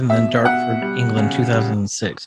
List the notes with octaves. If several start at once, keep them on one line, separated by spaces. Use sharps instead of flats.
B2 E5
B2 F#5
G3
C#3
G3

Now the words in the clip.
And then Dartford, England, 2006.